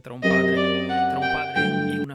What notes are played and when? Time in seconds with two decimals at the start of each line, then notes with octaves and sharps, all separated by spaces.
0.23 F#2 F#3 C4 G4 A#4 D#5
0.56 D5
0.89 F#5
1.22 G5
1.55 G2 D3 F#3 A3 G5